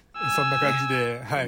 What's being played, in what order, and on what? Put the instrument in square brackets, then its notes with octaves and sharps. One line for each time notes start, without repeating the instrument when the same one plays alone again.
[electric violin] G#5 E6